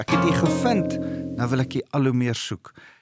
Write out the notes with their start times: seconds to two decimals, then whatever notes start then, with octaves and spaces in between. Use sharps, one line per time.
0.08 F2 C3 F3 A#3 C#4
0.45 D#4